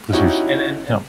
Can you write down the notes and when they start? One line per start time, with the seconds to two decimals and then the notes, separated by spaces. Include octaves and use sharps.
0.13 C#4 D#4 E4 F#4 G4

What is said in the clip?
Precies. En, en, en, Ja.